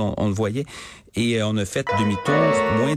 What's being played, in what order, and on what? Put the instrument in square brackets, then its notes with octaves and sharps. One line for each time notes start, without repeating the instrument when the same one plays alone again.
[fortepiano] B4 B5
[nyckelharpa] A3 A#4 [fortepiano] B3 D5 [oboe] F#4 [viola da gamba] C#5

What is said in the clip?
on, le voyait. Et on a fait demi-tour moins